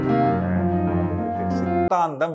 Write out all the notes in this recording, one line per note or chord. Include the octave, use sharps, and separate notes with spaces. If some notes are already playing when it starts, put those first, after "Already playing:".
Already playing: C3 D#3
A#3
F#2
F#2
F3
D#4
F2
F2
A#3
F#2
C4
F4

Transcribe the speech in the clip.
மாட்டாங்க அப்படின்னு தெரியும். சித்தாந்தம்